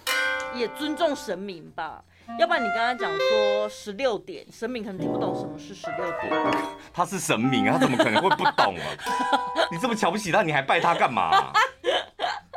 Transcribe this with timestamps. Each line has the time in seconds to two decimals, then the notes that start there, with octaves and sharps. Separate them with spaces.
0.07 C4 D4 G6
2.28 A#3
2.55 F5
3.00 G4
3.19 C5
4.98 C#2 B2 E3 D4
5.84 E5 F5
5.99 B4 D5 E5
6.15 D#5 A5
6.31 D#4 A#4 B4 D#5 F#5 C#6
6.44 D4 D#4 G4 D5 E5 C#6
7.43 C4
9.06 B4 G5 G#5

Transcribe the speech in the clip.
也尊重神明吧。要不然你跟他讲说十六点，神明可能听不懂什么是十六点。不，他是神明啊，他怎么可能会不懂啊？你这么瞧不起他，你还拜他干嘛啊？